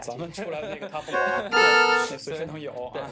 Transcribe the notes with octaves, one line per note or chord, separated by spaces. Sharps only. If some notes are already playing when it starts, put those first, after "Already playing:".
F#4 C5 C#5
B3 A4 A#4 A5 F6